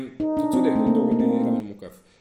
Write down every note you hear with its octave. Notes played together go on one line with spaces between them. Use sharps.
D#4
D4
C4
A3
A#3
A#3
C4